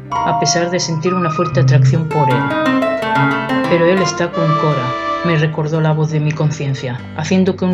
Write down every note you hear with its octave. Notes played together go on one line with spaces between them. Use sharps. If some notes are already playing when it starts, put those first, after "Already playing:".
F5 A#5 B5 C#6
D#6
C3
A4
C#3
D#4
C4
E5
A3
C#3
A3
C4
E3
F4
E4 D5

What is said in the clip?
a pesar de sentir una fuerte atracción por él. Pero él está con Cora, me recordó la voz de mi conciencia, haciendo que un